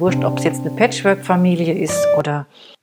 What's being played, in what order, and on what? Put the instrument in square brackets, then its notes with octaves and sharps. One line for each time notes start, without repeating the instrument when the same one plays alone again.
[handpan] C3 C4 D4
[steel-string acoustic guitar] D5